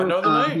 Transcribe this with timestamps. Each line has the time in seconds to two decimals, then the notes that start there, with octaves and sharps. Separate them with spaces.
0.24 D#6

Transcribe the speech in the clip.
I know the uh, name.